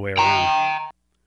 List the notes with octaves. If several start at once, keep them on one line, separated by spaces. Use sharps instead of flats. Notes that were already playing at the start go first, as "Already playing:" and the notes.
G5 A#5